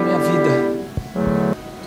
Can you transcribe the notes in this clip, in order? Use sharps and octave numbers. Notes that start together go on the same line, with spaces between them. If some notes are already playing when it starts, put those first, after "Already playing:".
Already playing: D3 G3 B3 E4 G4
E2 D3 F#3 A3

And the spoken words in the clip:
minha vida.